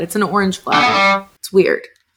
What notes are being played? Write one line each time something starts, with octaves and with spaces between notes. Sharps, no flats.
D3
B3
A2
G3